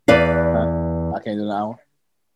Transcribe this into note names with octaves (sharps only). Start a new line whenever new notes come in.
E2 B4 D5 F5